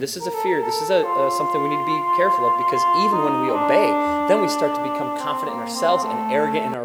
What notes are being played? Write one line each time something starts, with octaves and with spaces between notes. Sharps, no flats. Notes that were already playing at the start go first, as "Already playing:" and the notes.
A#4
A4
A#4
A4
F4
F4
D#4
C4
D4
C4
A#3
C4
A3